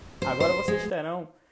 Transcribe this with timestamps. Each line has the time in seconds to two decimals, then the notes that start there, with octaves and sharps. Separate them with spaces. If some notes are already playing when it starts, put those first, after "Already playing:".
0.22 C5
0.40 C5
0.68 G#3